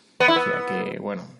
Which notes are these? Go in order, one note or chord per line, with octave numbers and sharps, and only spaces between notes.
B3
E4
B3